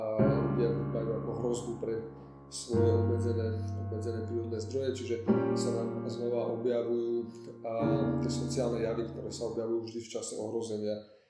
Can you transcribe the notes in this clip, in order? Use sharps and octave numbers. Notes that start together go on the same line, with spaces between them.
C#2 C#3 G3 D4
G2 E3 A#3
A#2 G3 A#3 C#4 G4
E2 C#3 E3 A#3 D4